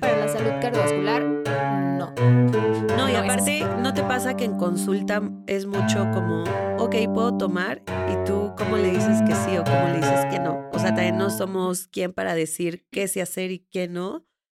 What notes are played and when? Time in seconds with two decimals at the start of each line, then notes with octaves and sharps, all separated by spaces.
0.03 D3 D4
0.38 C#3 C#4
0.74 D3 D4
1.45 C#3 C#4
2.17 B2 B3
2.53 A2 A3
2.89 G2 G3
3.60 G2 G3
3.95 G2 G3
5.74 A2 A3
6.45 G2 G3
7.87 F#2 F#3
8.59 F#2 F#3
8.94 A2 A3
9.31 G2 G3
9.66 C#3 C#4
10.02 C#3 C#4
10.73 A2 A3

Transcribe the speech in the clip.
Para la salud cardiovascular, no. No, y aparte, ¿no te pasa que en consulta es mucho como, ok, puedo tomar? Y tú, ¿cómo le dices que sí o cómo le dices que no? O sea, también no somos quien para decir qué sí hacer y qué no,